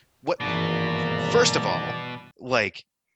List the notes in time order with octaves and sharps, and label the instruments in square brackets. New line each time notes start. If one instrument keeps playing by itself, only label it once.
[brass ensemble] G#1 A#3 A#5 [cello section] G2 E3 [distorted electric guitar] B2 [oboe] D5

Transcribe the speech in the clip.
what first of all like